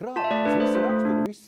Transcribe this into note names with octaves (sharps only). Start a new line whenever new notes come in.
F4 A5
E5
A3 D5
D4 B4
A3 C5
F4 C5
A3
D4